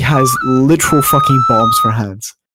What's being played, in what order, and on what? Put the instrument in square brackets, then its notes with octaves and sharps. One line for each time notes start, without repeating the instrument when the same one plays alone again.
[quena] D#6
D6
F#6
E6
F#6
E6
D#6
E6
D#6